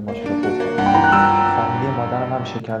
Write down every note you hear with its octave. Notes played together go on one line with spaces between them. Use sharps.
A#3
D4
F#4
A#3
G2 F#5
G5
E3 A#5
F#6
G3 E6